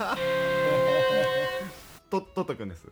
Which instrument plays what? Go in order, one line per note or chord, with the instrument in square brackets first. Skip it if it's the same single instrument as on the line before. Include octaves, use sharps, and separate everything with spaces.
[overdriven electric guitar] C#3 F3 [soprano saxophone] C5
[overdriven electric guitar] F#4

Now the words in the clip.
と取っとくんです。